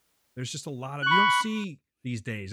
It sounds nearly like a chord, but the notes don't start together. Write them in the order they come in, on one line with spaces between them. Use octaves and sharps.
F#6 C#6 B5